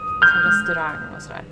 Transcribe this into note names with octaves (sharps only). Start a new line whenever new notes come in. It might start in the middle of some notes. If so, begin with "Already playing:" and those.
Already playing: D#6
F6 G6